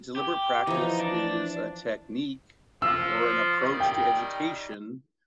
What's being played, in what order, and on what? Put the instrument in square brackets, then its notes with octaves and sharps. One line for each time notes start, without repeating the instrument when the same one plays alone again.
[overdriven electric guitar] G4
[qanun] E3 F3 [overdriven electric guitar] D#4
[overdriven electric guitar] D4
[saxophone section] F3 [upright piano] E6
[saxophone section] D#3 G3
[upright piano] G5